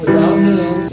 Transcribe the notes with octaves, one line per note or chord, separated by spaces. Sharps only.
E3 G3